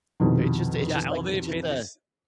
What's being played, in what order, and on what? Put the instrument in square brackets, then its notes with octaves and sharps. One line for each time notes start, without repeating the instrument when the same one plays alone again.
[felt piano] C2 F2 B2 D#3